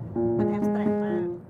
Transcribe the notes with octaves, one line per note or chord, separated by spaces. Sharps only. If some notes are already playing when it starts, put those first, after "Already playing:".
A#2
G#3
G#3
G#3
F3